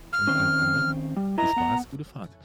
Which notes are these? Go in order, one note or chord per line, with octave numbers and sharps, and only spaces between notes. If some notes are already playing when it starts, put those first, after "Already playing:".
F6
D#3 C4 C#4
G3
E4 B4 D#5 A#5
B3 F#5